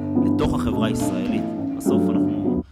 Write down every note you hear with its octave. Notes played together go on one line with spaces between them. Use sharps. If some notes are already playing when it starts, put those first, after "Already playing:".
Already playing: G1
G2 E3 B3
E2
B2 A3
B1
A2 E3
A1
G2 F#3 A3
G1
F#3 B3